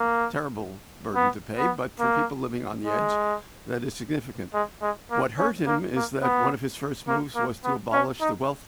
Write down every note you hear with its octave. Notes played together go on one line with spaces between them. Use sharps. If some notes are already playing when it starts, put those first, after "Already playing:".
Already playing: A#3
B3
B3
A#3
G#3
G#3
G#3
A#3
C#4
A#3
A#3
B3
A#3
A#3
B3
C#4
D#4